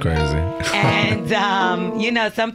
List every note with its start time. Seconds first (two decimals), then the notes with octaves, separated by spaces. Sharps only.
0.16 E4 A#4 F5
0.84 E3 A#3 C#5 D#5 A#5
1.61 A3 F4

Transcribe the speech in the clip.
crazy. and, um, you know, some